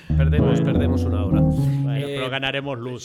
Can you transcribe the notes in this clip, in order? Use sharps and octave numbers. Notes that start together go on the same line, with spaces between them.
D#2
A2 C#3 E3
F2 B3 D4
D#1 D#3 C4
C#3